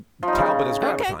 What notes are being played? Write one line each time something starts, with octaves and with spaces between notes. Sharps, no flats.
F3
D#4
G3
C#3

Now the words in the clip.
Talbot as Graviton.